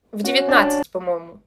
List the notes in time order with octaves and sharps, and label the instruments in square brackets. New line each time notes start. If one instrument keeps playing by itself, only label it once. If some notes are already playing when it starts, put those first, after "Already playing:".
[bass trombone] C#4 [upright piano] F#4
[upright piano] D4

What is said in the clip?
В 19, по-моему.